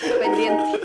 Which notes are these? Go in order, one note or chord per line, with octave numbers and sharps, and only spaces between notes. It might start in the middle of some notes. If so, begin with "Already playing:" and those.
A#4 C#5 F#5
D#4 F#5 A#5
D#4 D#5 G#5